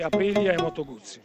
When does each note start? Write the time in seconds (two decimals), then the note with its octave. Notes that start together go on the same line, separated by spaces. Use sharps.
0.13 G#3
0.36 G#3
0.59 F#4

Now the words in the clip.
Aprilia e Moto Guzzi.